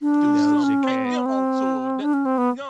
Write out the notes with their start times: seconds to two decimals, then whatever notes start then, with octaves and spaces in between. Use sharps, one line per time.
0.01 D4
0.63 C#4
0.84 C4
1.05 B3
1.26 C4
2.01 D4
2.14 C#4
2.26 C4
2.38 B3